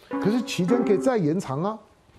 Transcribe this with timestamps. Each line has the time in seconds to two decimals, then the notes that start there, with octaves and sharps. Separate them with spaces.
0.11 C#4 B4
0.68 C4 C#4 G4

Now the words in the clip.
可是期间可以再延长啊。